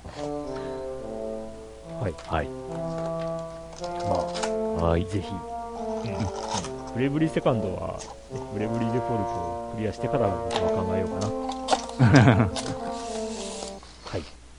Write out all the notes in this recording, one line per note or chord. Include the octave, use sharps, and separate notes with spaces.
D3
C3
A2
E3
C3
E3
F3
A3
A#3
A#3
A3
G3
A2
C3
A#2
A2
C3
A#2
A#2
A3
A3
C4
A#3
A#3
A3
C4
A#3
A3
G3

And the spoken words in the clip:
はい。はい。まはいあ、。ぜひ。うんブレイブリーセカンドは、ね、ブレイブリーデフォルトをクリアしてから僕は考えようかな。はい。